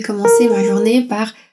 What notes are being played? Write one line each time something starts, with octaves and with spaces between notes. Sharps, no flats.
A#4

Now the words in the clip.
commencer ma journée par